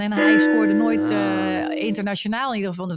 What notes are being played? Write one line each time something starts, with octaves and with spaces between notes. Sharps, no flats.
D#4 F4 B4 D5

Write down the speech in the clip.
En hij scoorde nooit ah. uh, internationaal in ieder geval.